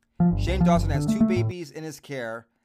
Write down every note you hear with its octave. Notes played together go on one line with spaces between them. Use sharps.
F3
G1
C2
F3
F#1
D3
A3
A3
A2